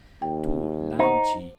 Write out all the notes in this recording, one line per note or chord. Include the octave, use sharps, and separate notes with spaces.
D#2 G5
D#4 C5 F#5 C#6